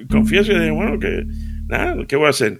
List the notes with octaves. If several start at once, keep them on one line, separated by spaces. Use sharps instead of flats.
D1 A3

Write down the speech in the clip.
confieso y dije, bueno, que ¿qué voy a hacer?